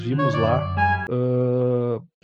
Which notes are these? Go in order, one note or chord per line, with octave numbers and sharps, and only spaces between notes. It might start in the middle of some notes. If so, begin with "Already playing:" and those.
Already playing: F3
D3
C#5
F#2 D5
F#2
G3 G#5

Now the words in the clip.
vimos lá, uh,